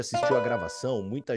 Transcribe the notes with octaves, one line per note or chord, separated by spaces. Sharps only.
F4
D4
B4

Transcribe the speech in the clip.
assistiu a gravação, muita